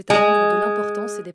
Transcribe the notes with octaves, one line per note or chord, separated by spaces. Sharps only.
G#3